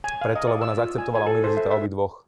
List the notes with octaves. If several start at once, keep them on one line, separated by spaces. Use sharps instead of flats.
G#5
F5
D#5
D5
E6
F4
G#5
G#5
A4
C5
E5
E5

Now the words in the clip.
preto lebo nás akceptovala univerzita obidvoch